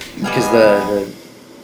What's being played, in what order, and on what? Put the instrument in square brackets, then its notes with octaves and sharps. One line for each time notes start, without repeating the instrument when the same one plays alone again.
[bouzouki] G3 G#4 F5 [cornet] B3 [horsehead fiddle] D#5 G#5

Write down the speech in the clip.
because the